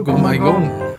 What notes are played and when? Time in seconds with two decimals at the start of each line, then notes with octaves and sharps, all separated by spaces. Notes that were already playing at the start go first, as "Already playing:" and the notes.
0.08 F2 C3 D#3 F4
0.47 G4
0.81 C5